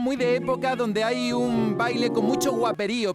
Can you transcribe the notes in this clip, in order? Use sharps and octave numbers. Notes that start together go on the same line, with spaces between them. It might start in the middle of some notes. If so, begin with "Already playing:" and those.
E3 F3 A#3 B3 C#4
D#5
D3 F#4 G#4
C3 C#4 F4 G4 D5
A#3 C#4 D4
F4 F#4 G#4 B4 D5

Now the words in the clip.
muy de época donde hay un baile con mucho guaperío,